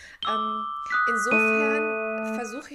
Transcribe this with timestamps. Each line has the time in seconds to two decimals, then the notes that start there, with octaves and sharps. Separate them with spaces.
0.23 D6 E6 G7
0.90 D#6 F#6 B6
1.31 A3 D#7